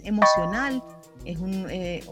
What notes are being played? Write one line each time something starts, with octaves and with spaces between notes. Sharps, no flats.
D#5 G5 B5 C#6 A6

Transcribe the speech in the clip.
emocional, es un, eh,